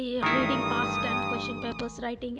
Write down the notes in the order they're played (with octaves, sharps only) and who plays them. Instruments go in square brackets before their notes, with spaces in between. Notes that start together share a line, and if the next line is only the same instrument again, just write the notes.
[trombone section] G2 [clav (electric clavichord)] D#3 E4 [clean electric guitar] E3 A3 A#4 [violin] D#6